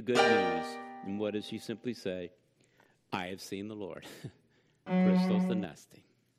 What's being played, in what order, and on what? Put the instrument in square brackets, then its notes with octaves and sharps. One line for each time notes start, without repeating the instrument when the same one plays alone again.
[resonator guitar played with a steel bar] B3 G4 A#4 D5 D#5 G5
[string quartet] F#3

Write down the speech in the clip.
good news. And what does she simply say? I have seen the Lord. Christos anesti,